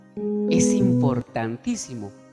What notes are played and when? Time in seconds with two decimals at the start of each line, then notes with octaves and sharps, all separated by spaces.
0.17 G#3
0.48 B3
0.80 B2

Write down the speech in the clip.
Es importantísimo.